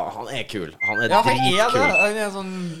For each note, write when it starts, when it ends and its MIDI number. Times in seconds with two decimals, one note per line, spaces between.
0.81 0.93 96
0.94 1.06 91
1.11 1.21 82
1.24 1.36 82
1.38 1.49 79
1.53 1.64 87
1.66 1.75 88
1.81 1.89 96
1.93 2.01 100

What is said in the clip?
han er kul. Han er Ja, han er det. dritkul. Han er sånn